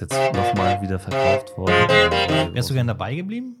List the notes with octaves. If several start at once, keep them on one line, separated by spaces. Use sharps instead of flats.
C3
A#2
A#2
C3
F3 G#3
G#3 C4
G3 A#3
C3 D#3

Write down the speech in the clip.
jetzt nochmal wieder verkauft worden an einem sehr, sehr Wärst du gern dabei geblieben?